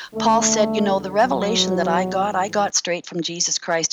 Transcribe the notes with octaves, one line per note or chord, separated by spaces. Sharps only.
E2 D3 A3
E2 B2 F#3
G#2 E3